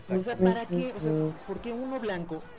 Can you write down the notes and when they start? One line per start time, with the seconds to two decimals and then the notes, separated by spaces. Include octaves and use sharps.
0.10 F#3
0.40 F#3
0.70 F3
1.00 D#3